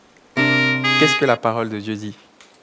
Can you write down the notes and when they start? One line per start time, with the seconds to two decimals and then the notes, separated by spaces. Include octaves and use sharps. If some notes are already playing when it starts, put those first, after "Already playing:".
0.37 C3 D4 A#4
0.84 G#4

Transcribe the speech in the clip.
Qu'est-ce que la parole de Dieu dit?